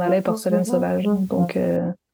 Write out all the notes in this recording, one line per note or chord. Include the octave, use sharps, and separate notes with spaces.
F4
A3
G#3
A3
B3
G#3
F3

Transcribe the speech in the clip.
allait, Porcelaine Sauvage, donc... Euh,